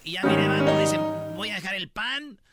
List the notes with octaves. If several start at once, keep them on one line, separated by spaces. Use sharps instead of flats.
G#2 D#3 G3 C#4
C#4
D#4